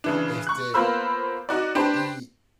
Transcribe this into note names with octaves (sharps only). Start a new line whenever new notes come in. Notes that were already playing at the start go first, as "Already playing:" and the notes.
C#3 E3 D4
C#6 F#6
A#3 B3 F4 C5 B5 E6
D#4 F#4 D5
D4 G4 B4 C5